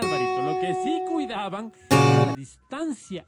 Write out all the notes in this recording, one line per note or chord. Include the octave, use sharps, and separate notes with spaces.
F#4
A#2 C#3 F#4 D5